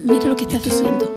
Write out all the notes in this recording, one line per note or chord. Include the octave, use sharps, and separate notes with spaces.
A3 B3
A#3 C4
B3 C#4
A3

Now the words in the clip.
Mira lo que estás diciendo.